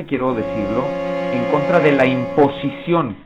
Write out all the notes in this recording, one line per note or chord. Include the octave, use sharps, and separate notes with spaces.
F3 C#4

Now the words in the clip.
y quiero decirlo, en contra de la imposición,